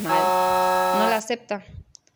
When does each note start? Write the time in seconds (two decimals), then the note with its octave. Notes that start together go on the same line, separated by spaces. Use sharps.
0.09 F#3 G#5 E6